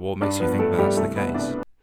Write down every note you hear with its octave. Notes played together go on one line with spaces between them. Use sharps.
G2 D4 D5
F3 B3 B4
G2 A3 A4
G3 A3 G4
C2 A3 A4
B2 B3 B4
C2 D4 D5